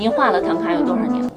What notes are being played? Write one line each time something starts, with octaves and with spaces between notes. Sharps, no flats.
D5
C5
A4
G4
E4
D4
B3
A3
B3